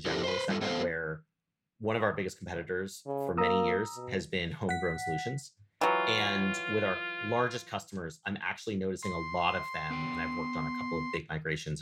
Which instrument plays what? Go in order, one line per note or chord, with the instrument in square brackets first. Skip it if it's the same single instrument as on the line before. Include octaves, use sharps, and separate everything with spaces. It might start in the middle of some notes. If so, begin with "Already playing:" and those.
[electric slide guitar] D4 E4 G4 A4 A#4 C5
B4 C5
G3 F4 A4
A3 B3 A4 C5 F5
[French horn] C#3
[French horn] A#3 [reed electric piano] A#5 D#6 E6
[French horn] B2
[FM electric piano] F#5 B6
[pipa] E3 F#3 [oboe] F4
[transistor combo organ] C6
[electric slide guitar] B3 A#4 G5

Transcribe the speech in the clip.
general, a segment where one of our biggest competitors for many years has been homegrown solutions. And with our largest customers, I'm actually noticing a lot of them, and I've worked on a couple of big migrations